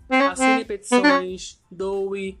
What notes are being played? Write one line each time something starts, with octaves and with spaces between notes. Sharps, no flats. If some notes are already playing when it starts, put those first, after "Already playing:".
C4
C#4
C4
B3
D4
C#4